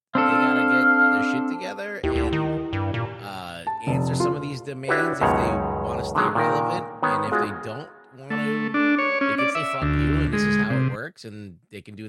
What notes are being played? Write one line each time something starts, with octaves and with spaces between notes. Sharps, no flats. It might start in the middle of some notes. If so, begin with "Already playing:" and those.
C4 D4 A4 F5
D#2 E4 G4
D2
D#3
G2
A#2
A5
F1
F4
D4 E4 F#4 G4 B4 C#5
C#2 F#2 B2 D#3 C#5 F#5
D3 D#3 F#3 G#3
A#2 D#3 A#4
D#3 B3 C#5
G#3 F4 F#4 G#4
A3
D4
C#5
C#4
D5
E5
D2
G#3
C3